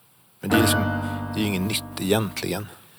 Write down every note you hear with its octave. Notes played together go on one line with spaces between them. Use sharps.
G1 A#3 D#4 F5 F#6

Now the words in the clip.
Men det är liksom, det är ju inget nytt egentligen.